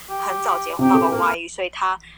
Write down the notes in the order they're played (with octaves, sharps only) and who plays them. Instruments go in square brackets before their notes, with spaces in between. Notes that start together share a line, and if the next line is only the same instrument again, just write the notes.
[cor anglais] G4
[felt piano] C3 [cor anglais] G4
[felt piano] A4
[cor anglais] A#3 [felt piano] A#4